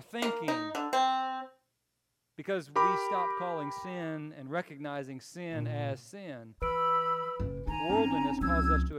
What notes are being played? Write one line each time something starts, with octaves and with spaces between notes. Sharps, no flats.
A#3
D#4
D3
C4
G4 A#4 B5 D6
A#2
E3 B4 B5 E6 D7
F#1
D#3 D#4 G#5 A#5
G1 C4 C#4 D#4
C#2 F3 E6 G#6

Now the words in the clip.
thinking because we stop calling sin and recognizing sin as sin. Worldliness causes us to